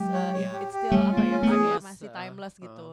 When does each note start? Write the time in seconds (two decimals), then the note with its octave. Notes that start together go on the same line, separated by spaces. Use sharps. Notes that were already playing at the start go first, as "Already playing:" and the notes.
Already playing: F#3 G#3 G4
0.13 C#5
0.33 C#5
0.52 G4
0.72 G4
0.91 G3 A3 C#4
1.12 F4
1.17 G#3 A#3
1.30 C#4
1.43 A3 B3
1.49 G#4